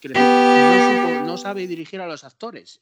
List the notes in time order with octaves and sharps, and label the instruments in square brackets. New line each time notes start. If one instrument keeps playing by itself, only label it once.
[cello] B3 G4